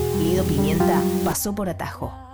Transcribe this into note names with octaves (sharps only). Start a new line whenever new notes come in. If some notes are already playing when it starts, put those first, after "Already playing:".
Already playing: E2 B2 F#4 G#4
G3
E2
G3
F#3 F4 G4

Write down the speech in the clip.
Lido Pimienta pasó por atajo.